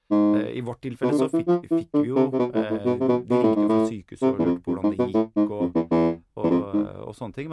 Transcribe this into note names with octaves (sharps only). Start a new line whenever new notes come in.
G#2
B2
D3
C3
E3
F3
E3
D3
C3
C3
B2
A2
A2
B2
C3
B2
B2
A2
G#2
A2
C3
E2
F2
F2
G#2
B2
A2
G#2
F2
E2
E2
E2
F2
G#2